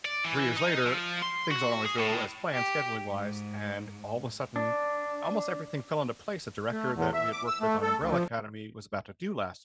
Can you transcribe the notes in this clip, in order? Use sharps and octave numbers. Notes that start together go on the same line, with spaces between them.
D5
E3
D#4
F3
C6
F#4
G#4
A2
G4
G#2
D4
A3
E2
E5
D6
E6
A3
A4
D2
F3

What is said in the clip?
three years later, things don't always go as planned, scheduling wise. And all of a sudden, almost everything fell into place. A director that we had worked with on Umbrella Academy was about to do Last